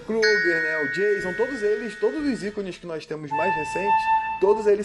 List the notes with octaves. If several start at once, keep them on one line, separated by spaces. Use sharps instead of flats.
F#6 G#6 A#6 C#7
A5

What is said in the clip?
Krueger, né? O Jason, todos eles, todos os ícones que nós temos mais recentes, todos eles